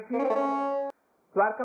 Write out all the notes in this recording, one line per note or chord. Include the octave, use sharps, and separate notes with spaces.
A#3
C#4
C4
A3
C#4